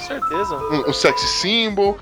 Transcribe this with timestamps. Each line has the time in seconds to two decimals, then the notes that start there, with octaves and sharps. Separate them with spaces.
0.22 E6
0.34 B5
0.61 A4
0.84 C5
1.09 B5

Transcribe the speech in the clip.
certeza. Um, um sexy symbol,